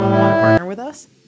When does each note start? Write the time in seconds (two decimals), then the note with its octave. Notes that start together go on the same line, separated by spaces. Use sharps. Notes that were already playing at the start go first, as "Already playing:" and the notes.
Already playing: A2 G3
0.12 E4
0.41 A2